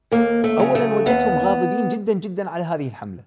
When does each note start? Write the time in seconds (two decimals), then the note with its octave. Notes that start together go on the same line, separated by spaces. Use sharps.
0.12 D#2 A#3
0.44 A3
0.60 C#3 F#3
0.75 A3
1.06 D#2 B3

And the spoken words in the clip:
اولا وجدتهم غاضبين جدا جدا على هذه الحملة.